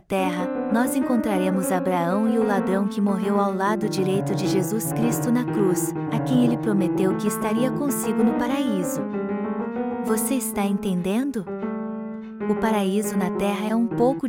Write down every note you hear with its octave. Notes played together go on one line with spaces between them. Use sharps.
C#4
D4
C4
B3
C#4
D4
D#4
D4
D4
C#4
C4
C#4
C4
B3
A#3
A3
A3
G#3
G3
F3
D#3
D3
C#3
D#3
E3
E3
C#3
D3
D#3
D#3
D#3
E3
F3
D#3
D3
C#3
D3
E3
D#3
E3
E3
F#3
A3
A3
A3
D#3
F3
A3
A#3
B3
D#4
D4
D4
C#4
C4
G#3
G3
G#3
A3
A#3
B3
A#3
A3
G#3
G3
A3
G#3
G3
G#3
G#3
F#3
D#3
E3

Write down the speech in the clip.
terra, nós encontraremos Abraão e o ladrão que morreu ao lado direito de Jesus Cristo na cruz, a quem ele prometeu que estaria consigo no paraíso. Você está entendendo? o paraíso na terra é um pouco